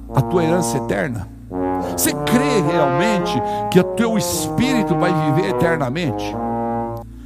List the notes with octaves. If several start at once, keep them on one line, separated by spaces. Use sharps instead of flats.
A#2
F#2
F2
D3
F3
G#3
F#3
F3
D#3
D#3
D#3
B2
G#2
A#2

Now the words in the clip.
a tua herança eterna? Você crê realmente que o teu espírito vai viver eternamente?